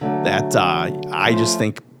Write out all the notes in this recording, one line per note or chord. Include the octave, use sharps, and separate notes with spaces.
D3 F#3 A3
F3 A3 C#4 F4